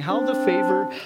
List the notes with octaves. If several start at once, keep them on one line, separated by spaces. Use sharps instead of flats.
C4 D4